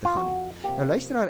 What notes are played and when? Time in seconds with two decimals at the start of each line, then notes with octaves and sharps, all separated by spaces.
0.05 F4
0.17 F2 F#4
0.64 C3 F3 A#3 G4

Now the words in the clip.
te gaan nie? Nou luisteraar,